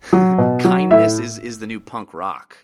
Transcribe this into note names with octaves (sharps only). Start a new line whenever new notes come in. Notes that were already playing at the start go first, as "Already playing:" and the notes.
F#3
B2
F#3
A2 E5